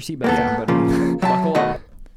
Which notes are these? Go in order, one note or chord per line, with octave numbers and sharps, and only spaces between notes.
A#3 B3 A4
C#3 F3 A#3 C#4 F4
F#3 E5 A5
B2 D#3 A3 F#4 D#5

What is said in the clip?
seatbelts, Yeah. everybody. Buckle up.